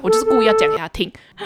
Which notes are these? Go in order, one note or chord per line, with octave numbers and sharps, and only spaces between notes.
A4
A4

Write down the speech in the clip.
我就是故意要讲给他听，